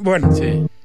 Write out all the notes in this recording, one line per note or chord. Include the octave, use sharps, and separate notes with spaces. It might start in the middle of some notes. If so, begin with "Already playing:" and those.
F2 D#3